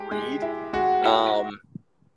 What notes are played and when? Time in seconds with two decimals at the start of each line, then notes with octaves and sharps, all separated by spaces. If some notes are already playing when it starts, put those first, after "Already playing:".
Already playing: G#3 G4
0.11 G#3
0.42 E4
0.73 G#3 F#4
1.05 E4